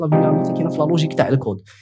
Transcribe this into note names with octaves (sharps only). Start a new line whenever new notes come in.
C3 F3 G3 G#3 D#4 G4